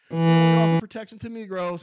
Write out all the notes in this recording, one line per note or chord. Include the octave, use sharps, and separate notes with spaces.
E3